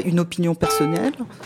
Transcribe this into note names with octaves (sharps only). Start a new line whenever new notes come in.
A4 G5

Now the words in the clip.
une opinion personnelle